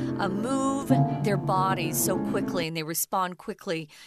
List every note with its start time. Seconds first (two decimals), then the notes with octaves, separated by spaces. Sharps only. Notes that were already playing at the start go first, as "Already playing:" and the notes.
Already playing: F2 A2 C3 D4
0.08 A3
0.23 F3
0.38 D4
0.52 A2
0.67 A3
0.82 F3
0.90 C#3
0.96 D3 A#3
1.11 B1
1.25 F3
1.41 A2
1.55 A#3
1.70 B1
1.84 F3
1.99 A2
2.06 A3
2.14 G#3 C#4
2.29 C3
2.43 A3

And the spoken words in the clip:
uh, move their bodies so quickly and they respond quickly